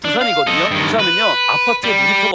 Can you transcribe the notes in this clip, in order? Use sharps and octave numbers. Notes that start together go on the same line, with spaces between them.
D4
F5
A4 D#5
G2 D#3
B4
G3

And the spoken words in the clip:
부산이거든요. 부산은요 아파트에 놀이터가